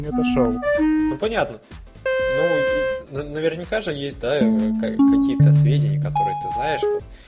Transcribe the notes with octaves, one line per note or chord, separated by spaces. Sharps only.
B3
D5
D#4
C5
A3
C#4
D3
G#5
G#4